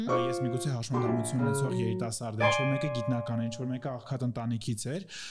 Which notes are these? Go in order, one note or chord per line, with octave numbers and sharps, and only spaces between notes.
F4 C5 C#6 D6
F#4 G4 C6 D6
A#1
C#3
F#3
D5 G#5 C6